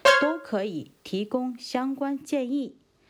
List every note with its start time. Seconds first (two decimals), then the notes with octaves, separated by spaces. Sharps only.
0.05 C5 C#5 C6 F6 G#6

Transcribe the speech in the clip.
都可以提供相关建议，